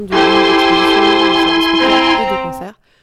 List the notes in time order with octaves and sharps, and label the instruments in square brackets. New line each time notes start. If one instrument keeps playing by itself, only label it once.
[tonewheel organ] E4 G#5 C6 [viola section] G4 A4 C5
[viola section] C4 A#5